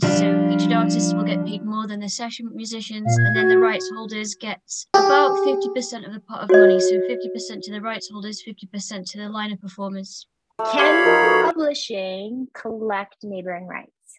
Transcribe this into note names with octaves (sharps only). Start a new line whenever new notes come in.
F3 G3 D4 F4
A#2 F5
G#6
F#4
G4 G#4
F#4 C#5 D#5
A3
C4 G4 C#5 D5 F5 B5
F3 D#4 A#4 F#5
B3 F#4 G#4 A4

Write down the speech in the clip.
So featured artists will get paid more than the session musicians, and then the rights holders get about 50% of the pot of money. So 50% to the rights holders, 50% to the line of performers. Can publishing collect neighboring rights?